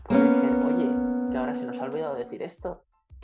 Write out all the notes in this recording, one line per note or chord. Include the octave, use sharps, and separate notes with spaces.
A#3 B3 C#4